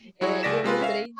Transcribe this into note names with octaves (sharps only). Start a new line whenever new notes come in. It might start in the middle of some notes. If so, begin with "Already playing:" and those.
F#3 E4 F#4 G#4 C#5
C#2 G#4 D5 A#6 B6 E7
C3 G#3 F4 B4
C#4 E5 F5